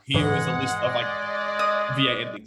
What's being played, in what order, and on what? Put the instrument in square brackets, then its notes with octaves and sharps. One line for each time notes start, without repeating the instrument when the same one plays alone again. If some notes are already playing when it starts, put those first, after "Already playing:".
[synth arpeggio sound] G#2 E3 [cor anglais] G#3 [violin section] F#5
[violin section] D5 D#5
[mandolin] D#6